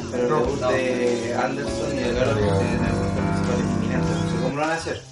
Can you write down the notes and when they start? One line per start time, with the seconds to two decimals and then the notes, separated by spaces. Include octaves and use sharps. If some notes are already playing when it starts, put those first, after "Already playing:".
Already playing: A#2 G3 C#4 E4
0.13 G3 C#4 E4
0.50 A#2
0.88 G3 C#4 E4
1.27 A#2
1.66 G3 C#4 E4
2.03 G1
2.41 G2 E3
2.80 G1
3.18 G2 E3
3.57 G1
3.95 G2 E3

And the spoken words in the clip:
Pero el No, debut no. de Anderson y de Garland No, en el roster principal es inminente. No sé cómo lo van a hacer.